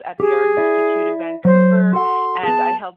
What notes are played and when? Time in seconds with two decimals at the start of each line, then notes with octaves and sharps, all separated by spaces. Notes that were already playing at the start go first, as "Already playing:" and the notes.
0.20 G4 G#4
0.57 E4 D5
1.45 F#3 C5 C6
1.93 F#4 A4 F#5 C6
2.43 B3 G#4 A5